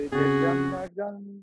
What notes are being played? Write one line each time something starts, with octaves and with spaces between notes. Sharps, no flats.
C#3 C4 F#4 G#4 A6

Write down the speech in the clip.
depremlerden